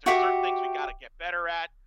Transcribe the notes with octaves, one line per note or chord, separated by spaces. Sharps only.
F#4 G4 E5 D6